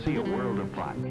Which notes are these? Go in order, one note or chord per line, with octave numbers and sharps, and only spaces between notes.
D#3
A#3
G3